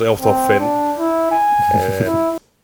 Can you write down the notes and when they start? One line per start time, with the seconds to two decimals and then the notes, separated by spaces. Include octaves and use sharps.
0.21 C4
0.60 D4
0.98 E4
1.32 G#5
2.06 E4